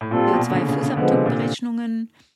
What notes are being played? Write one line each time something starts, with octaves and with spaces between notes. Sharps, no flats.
A2
A#2 G3 C4 F4 A4
B2
D3
C#3
C#3
C#3
D3 F3 G#3 B3
C3
A#2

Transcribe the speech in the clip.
CO2-Fußabdruckberechnungen